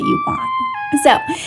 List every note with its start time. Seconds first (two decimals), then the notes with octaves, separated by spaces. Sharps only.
0.01 D6
0.37 C6
0.74 G#5
1.11 A5